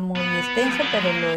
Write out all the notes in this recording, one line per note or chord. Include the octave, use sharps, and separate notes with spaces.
B3
F3
F#3
G#3
A#3